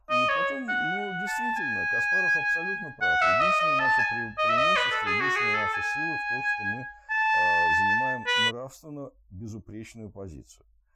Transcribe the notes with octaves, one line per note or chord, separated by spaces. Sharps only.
D#5
C#5
F#5
F#5
A5
G#5
F#5
E5
D#5
D#5
A5
G#5
D#5
E5
D#5
B4
A4
G#4
F#4
G#4
A4
G#5
A5
B4